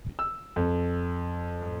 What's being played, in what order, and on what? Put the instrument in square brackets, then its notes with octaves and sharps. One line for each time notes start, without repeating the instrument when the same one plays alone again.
[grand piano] E6
F2